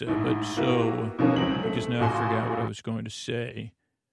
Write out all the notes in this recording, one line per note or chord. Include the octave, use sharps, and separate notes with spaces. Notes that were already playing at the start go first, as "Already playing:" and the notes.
A1 G#2 E4
A#3 B3 E4 F#4 G4
B2 D3 D#3 F3 A#3 C#4
C#2 F#3 C4 F#7
A3
A1 A#2 F4 F#4 G#5 C6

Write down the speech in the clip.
Uh, but so, because now I forgot what I was going to say.